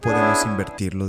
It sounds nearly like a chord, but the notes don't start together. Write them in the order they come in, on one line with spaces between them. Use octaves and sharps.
G#4 D4 B3 C#4 E4